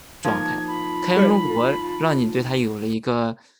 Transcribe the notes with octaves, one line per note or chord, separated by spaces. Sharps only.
F3 A#3 D#4 A5 G#6
F4 B5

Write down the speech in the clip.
状态，开源中，国让你对它有了一个，